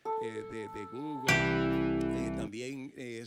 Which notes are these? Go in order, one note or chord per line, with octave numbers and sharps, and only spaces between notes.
A4
C2 E3 G4